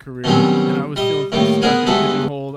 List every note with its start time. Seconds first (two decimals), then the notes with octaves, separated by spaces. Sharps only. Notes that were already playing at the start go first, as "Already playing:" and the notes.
0.24 B2 D#3 F#3 G3 C4 C#4
0.96 G3 D#5
1.32 A2 D#3 G3 A#3
1.62 B3 G#4 A#4 C5 F#5 G#5
1.86 E2 G2 G#3 F#4 A4 B4